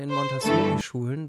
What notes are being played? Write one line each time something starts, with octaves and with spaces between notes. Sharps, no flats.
C5
G1 G2 E3 A3 A4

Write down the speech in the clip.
in Montessori-Schulen,